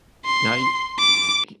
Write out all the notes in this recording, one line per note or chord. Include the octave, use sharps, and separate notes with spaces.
C6
D6